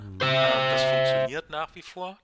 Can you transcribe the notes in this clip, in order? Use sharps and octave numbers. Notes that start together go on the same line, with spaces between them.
C5 E5